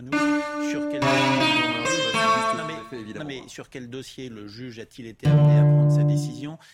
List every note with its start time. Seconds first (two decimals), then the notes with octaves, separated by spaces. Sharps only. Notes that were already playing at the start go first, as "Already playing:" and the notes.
0.12 D4
1.02 C3
1.40 D#4
1.85 C5
2.14 A3
5.25 D3 F3